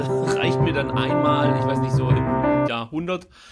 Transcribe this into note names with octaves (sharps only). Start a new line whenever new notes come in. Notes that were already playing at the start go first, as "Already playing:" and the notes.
Already playing: C3
G3
G3
C3
C2
C3
C3
D4
C3
C3
C3
C3
C2
C2
C3
D4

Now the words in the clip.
äh, reicht mir dann einmal, ich weiß nicht, so im Jahrhundert.